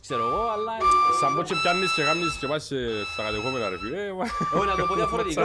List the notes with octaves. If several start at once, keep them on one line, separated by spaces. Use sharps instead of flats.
D6
D6
E6
E6
D6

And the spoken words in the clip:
ξέρω εγώ, αλλά ε, Σαν πως και πιάνεις και κάνεις και πας σε- στα κατεχόμενα ρε φίλε. εγώ να το πω διαφορετικά.